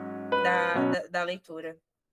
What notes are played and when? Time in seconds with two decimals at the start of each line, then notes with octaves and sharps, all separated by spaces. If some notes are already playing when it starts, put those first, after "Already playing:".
Already playing: G#2 F#3 C#4
0.32 B4
0.74 B2 F#3 C#4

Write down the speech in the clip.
da, da, da leitura.